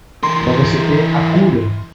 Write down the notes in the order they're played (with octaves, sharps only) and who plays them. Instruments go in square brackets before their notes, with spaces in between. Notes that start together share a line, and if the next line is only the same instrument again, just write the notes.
[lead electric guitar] E3 A#4 [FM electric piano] C6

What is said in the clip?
é para você ter a cura